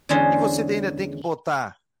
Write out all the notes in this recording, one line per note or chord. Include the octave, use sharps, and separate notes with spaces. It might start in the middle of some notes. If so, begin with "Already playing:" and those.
E2 D3 G#3 C#4 C5